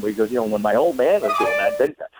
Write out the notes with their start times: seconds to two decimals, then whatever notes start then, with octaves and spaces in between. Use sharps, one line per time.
1.23 E5
1.29 D#6
1.34 D6
1.39 G#5
1.45 D5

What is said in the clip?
But he goes, you know, when my old man is doing that, then